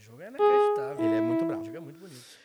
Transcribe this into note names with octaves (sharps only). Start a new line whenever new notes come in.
G#4
E4